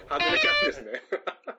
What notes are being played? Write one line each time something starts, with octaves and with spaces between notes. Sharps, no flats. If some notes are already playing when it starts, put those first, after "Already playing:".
F4
D4
D#5
D5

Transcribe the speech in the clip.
外れちゃうんですね。